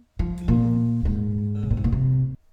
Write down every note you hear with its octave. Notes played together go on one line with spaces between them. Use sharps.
F3
A#2
G#2
C3
A#2
G#2
A#2
C3